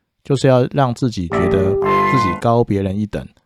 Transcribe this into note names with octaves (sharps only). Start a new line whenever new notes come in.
A1 G4 D5 E5
G1 F4 A4 B4 C6